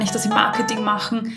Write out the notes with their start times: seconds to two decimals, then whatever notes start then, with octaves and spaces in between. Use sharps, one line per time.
0.07 A3 F#4
0.31 G#4
0.38 B2
0.53 A4
0.69 B2
0.77 B4